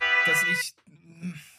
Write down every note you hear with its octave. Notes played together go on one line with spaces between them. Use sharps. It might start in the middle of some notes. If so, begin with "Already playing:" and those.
Already playing: B3 E4 G4 B4